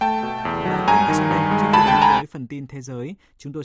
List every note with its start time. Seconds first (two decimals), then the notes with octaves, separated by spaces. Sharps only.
0.01 A3 G5 A5
0.23 B2
0.45 E2
0.65 F#3
0.88 G2 G#5 A#5
1.08 D#3
1.31 G2
1.51 G#3
1.73 D2 A5 B5
1.87 G5 A5
1.95 D3
2.02 G#5 A#5